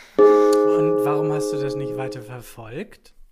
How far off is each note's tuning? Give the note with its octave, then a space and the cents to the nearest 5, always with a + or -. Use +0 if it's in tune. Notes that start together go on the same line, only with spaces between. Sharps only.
D#4 +0 G#4 +0 C5 +0